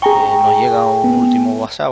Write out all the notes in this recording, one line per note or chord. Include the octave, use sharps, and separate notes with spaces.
G#4 G5 G#5 A#5 C#6
B3